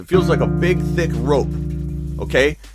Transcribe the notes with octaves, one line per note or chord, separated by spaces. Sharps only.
C2 D3 F3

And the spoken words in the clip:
It feels like a big thick rope. Okay?